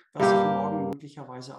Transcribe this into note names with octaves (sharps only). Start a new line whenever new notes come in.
G2 A#3 G4